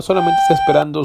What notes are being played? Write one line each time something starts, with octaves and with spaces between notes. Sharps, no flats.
G5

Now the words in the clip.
solamente está esperando